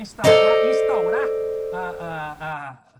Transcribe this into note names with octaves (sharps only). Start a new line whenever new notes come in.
A4 C5 D5 D#5 A#5